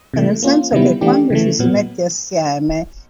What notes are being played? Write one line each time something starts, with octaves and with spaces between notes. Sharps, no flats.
C3 E3 A3
A#3 C#4 F4
C3 D#3 G3 B3 E4
E3 A3 D4 G4
C#3 E3 A3
A#2 F#3 B3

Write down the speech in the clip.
nel senso che quando ci si mette assieme